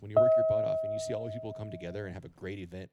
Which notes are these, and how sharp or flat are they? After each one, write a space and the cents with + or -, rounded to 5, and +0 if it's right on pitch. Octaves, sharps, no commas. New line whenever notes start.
D#5 +45